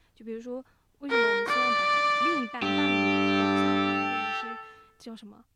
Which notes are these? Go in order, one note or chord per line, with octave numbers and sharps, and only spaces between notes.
A#4
D5
G2 G4 A4